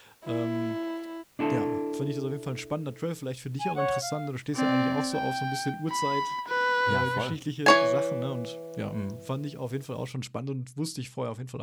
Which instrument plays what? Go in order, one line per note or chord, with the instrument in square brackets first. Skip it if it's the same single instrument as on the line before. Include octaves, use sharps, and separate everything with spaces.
[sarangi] E4
[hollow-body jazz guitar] D4 E4 A4
[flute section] G#5
C#5 F#5
F5
[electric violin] C4 D5
G5
B5
B4
[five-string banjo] E3 C#5 G#5